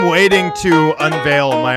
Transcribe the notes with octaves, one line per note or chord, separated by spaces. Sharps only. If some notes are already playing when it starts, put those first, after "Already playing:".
Already playing: A#4
G#3 B3 G#4
D#3 A#4
F4
G#3 B3 F#4
C#4
D#3 D#4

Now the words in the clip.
waiting to unveil my